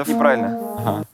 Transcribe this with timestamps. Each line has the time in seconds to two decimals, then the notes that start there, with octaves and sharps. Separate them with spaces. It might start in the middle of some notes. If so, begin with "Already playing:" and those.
0.06 A#3
0.32 A#3
0.59 G#3
0.84 D#3